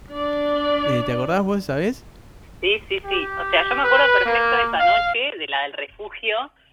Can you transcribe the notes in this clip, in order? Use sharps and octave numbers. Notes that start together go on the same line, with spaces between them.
D4 D5
G4
B4
A#3
F5